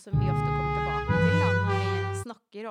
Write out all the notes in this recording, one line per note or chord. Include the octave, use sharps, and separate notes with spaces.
C2 A#2 D3 G#4
G2 E3 F3 B4
G4